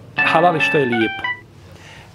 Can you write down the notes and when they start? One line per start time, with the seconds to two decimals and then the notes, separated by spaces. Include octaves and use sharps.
0.18 D3 G3 C#4 A5
0.60 A5
0.92 F#5
1.01 G5
1.24 B5